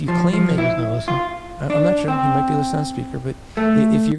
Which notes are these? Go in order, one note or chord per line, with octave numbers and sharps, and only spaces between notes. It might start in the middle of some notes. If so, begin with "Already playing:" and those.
F3
F3
E4
F4
D4
C4
A3